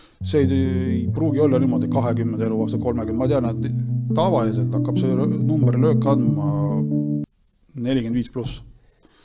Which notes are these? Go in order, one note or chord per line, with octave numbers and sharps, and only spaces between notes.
F#2
F#2
F#3
A3
A2
D4
E3
B3
A2
A2
A3
D4
E2
E4
B2
A3
B2
B2
A3
E4
B2
D4
F#3
A3
B2
B2
A3
D4
D3
D3
A3
D4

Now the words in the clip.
see ei, ei pruugi olla niimoodi kahekümnenda eluaasta, kolmekümne, ma tean, et tavaliselt hakkab see number lööke andma nelikümmend viis pluss.